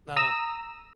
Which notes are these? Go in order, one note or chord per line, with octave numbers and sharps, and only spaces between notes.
A#5 D#6 E6